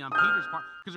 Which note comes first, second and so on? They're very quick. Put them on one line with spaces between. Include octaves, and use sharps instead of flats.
D#6 G6 F6